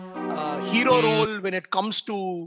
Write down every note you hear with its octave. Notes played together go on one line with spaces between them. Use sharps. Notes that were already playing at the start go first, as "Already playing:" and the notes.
Already playing: F#3
B3 D#4 G4
F#3
B3 D#4 G4
D#3 A3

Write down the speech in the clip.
uh, hero role when it comes to